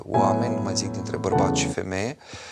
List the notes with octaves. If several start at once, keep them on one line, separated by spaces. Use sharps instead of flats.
A2 F#3 B3 E5 G#5
E2 C#3 F#3 A3 F#5 A5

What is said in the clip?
oameni, nu mai zic dintre bărbat și femeie.